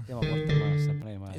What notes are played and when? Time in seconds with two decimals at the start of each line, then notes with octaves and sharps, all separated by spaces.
0.22 D#3
0.49 D3